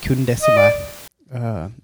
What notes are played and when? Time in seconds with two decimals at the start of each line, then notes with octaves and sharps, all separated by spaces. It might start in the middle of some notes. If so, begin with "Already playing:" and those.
0.42 D#5
0.56 D5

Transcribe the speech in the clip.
kun det som er uh,